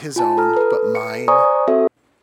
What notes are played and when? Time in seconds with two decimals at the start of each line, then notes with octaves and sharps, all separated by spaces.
0.16 F4 G#5 A5
0.37 A4 A#5 F6
0.57 A4 B4
0.95 C#7
1.28 C5 D5 G#5 A#5 C#6 D#6
1.68 C4 F#4 A4 E5